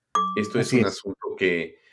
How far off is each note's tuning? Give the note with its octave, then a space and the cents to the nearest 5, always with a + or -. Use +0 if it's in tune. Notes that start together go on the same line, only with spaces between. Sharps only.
D6 -10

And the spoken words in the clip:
esto es un asunto que